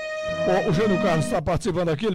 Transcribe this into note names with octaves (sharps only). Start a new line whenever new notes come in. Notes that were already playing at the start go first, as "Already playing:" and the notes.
Already playing: D#5
F2 C3 E3
A#2 G3 B3 D#4 D#5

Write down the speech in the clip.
Bom, o Jânio Carlos está participando aqui.